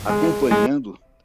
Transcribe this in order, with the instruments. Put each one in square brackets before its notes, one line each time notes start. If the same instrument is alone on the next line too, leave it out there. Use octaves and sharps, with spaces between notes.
[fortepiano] G#3
G#3